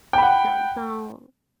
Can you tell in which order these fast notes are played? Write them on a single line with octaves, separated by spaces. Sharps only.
G5 B5 F#5